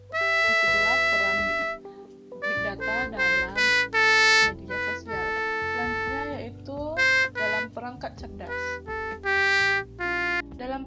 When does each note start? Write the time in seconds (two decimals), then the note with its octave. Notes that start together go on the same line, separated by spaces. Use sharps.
0.15 E5
2.43 D5
2.81 C5
3.18 C5
3.56 B4
3.94 A4
4.70 B4
5.08 A4
6.98 C5
7.36 B4
8.49 B4
8.88 A4
9.25 G4
10.01 F4